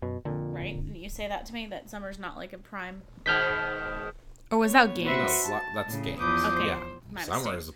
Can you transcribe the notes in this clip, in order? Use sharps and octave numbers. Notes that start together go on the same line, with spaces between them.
F#2 B2
F2 A#2 D3
G#2 B2 D#3 F6 G6 B6
B3 C#5
F#4 B4 C5 E5 F#5 C#6
A5 A6
A2 C#3
E2 F3 B4 D6 D#6 G6
C5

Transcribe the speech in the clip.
Right? Didn't you say that to me that summer's not like a prime Or was that No, games? blo- that's games. Okay, Yeah. my Summer mistake.